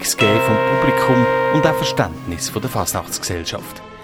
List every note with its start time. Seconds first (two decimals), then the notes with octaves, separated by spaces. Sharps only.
0.21 C3 A#4 C5 E5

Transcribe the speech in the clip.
es vom Publikum und auch Verständnis von der Fasnachtsgesellschaft.